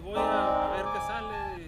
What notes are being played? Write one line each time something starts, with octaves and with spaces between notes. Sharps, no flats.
G#3 C4 D#4 D5
G#5 D6
G#5 A5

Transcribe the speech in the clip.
voy a, ver qué sale